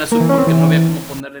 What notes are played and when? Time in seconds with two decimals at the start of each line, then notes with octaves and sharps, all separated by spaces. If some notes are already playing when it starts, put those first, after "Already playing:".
0.12 A#3
0.20 E3
0.29 C#4
0.38 C4
0.47 E3